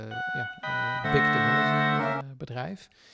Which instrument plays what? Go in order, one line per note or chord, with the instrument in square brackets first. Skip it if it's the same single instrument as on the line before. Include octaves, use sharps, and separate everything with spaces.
[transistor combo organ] F#5
[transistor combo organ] D#5 G5 B5 [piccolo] F#6
[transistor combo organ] D3 A3 [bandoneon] C5 E5 F#5 [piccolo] A#6
[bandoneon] A#3 C#4 A#4 [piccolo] E5